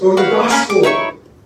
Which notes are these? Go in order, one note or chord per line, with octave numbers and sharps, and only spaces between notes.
F#4 B4 F5
A#3 C#4 B5
D6
D#4 E4 C#5 C#6